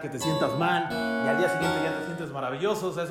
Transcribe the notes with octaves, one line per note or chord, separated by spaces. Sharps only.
C#2 C#5 A5 B5
F#5 G5
E3 A#3 C#4
F#2 D#3 A#4 A5